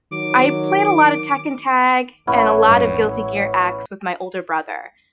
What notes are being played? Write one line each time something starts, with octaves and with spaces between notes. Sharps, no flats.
D#3 F#3 D6
A1 F#3 B3 C#4 E4